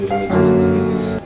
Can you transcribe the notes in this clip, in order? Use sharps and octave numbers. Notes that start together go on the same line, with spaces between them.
F5
F#2 D3 F#3 A#3